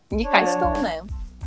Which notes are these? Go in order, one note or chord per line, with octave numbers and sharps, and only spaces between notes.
D4 C#5